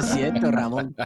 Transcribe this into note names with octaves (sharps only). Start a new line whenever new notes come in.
A#3
C4
A#3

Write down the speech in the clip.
es cierto, Ramón.